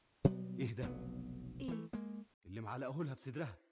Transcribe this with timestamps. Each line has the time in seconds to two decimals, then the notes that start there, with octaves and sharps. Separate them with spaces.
0.24 B2 F#3 G3 B3
0.82 F1 B1 F#3 B3
1.68 E3 A3
1.93 G#3 A#3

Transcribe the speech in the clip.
إيه ده؟ إيه؟ اللي معلقه لها في صدرها.